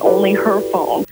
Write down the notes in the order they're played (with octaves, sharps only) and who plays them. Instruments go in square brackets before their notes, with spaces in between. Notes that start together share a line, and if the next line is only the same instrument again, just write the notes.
[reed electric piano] E4 F#4 G4 A4 B4 D5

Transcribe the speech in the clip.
only her phone.